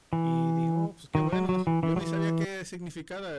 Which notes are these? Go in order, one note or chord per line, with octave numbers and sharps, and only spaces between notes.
E3
D#3
F#3
F#3
E3
E3
F#3
E3